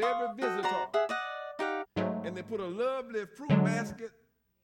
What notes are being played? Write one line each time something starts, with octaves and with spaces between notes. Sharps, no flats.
F5 C6 C#6 D#6
F#4 A4 D#5 G5
F#4 C5 D5 A#5
G#4 E5 F#5 D#6
D5 D#5 F#5
D#4 G4 F5 F#5
G#2 F#3 G#3 A3
D3 F#3 G#3 D4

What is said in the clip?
every visitor. And they put a lovely fruit basket